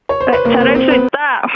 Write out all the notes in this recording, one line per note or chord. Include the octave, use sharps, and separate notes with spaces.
C#5
C5
B4
A#3 A#4
C4 C5
C4 C5
B3 B4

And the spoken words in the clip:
네, 잘할 수 있다.